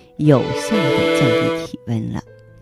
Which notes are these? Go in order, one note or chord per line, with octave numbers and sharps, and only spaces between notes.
D4 A4 B4
E3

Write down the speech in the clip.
有效的降低体温了。